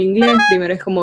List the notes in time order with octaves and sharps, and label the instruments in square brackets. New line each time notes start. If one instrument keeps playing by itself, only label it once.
[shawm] G5
D5
E5
G#5